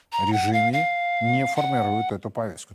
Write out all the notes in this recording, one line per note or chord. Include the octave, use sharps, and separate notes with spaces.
A#5
F#5
F5
F5
F#5